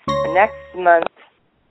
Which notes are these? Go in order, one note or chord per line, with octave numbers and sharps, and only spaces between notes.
D2 C#5 C6 A#6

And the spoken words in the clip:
next month